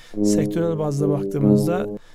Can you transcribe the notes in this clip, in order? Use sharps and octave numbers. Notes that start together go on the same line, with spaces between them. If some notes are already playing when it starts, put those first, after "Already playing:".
G#2
G2
G#2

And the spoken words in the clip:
sektörel bazda baktığımızda